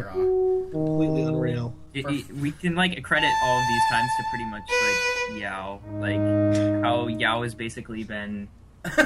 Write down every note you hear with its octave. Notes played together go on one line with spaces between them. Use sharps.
F#4
D#3
A5
B4
G#2 D#4